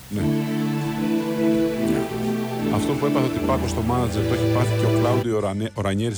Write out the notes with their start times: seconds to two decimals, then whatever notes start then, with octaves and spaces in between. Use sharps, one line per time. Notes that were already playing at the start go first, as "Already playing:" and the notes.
0.15 D3 A3 E4 A4
0.93 E3 A3 E4 B4
1.73 B2 A3 G4
2.51 E3 A3 D4 A4
3.30 E2 E3 G3
4.09 A2 G3 E4 B4 D5
4.88 A2 G3 E4 G4